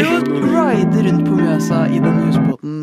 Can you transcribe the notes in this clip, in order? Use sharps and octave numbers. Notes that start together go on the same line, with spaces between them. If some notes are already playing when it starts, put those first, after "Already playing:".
B3 E4 G4 B4
G3 B3 F4
E3 A3 C4
E3 A3 D4
A3 E4 G4
D3 A3 C4
E3 A3 C4 E4 B4
D3 F3 A3 C4